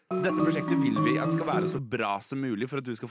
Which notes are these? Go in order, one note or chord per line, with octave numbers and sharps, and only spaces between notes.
F#3 F#4
D#4
E3 E4
C#4
D#3 D#4
E3 E4
F#3 F#4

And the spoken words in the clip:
Dette prosjektet vil vi at skal være så bra som mulig for at du skal